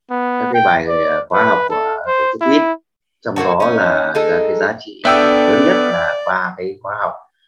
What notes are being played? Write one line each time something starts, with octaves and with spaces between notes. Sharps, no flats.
B3
G5
D5
B4
A4
C5
E4
A#2 A#3 F#4 A4
C#4 D#4
G#3 D#4 A4
B3 D4 A4 D5 E5 G5 E6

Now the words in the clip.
các cái bài khóa học của tổ chức quýt trong đó là ra cái giá trị lớn nhất là ba cái khóa học